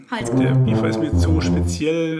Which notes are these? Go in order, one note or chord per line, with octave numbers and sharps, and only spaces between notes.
A#2
C3
C3
A2
F2
F2
F2